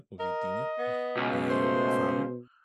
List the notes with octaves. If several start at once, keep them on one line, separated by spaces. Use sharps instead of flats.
A#4 D#5
B3
C#2 B2
A3 C5